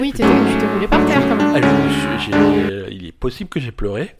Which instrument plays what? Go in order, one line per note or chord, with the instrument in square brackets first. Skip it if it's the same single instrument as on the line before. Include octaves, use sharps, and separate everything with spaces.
[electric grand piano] G#2 F#3 A3 C#4
G#2 F#3 A3 D4
C#4
D4
D2 D3 G#3 C#4
D2 D3 G#3 D4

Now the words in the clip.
Oui, plutôt... tu t'es roulé par terre me- quand même. Ah, je me suis, j'ai, il est possible que j'ai pleuré.